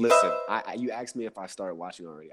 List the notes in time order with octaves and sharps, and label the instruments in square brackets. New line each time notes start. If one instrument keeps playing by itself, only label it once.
[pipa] B4 C5 D#5 E5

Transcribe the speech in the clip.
Listen, I, I you asked me if I started watching already.